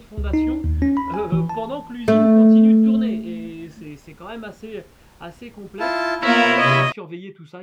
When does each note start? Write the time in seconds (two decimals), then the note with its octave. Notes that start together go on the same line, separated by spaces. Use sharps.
0.18 C#2
0.33 D#4
0.64 D#2
0.82 C#4
0.97 B5
1.14 G#5
1.32 E3
1.49 A5
2.08 A3
5.80 E4 F4 A5
6.23 A#3 B3 E4 F4 A#4 C#5
6.59 C3 D#5